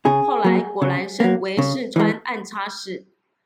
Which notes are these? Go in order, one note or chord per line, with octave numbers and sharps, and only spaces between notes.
C#3 G#4
F#3 A#3
C#3
F#3 A#3
C#3
E3 G#3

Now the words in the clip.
后来果然升为四川按察使。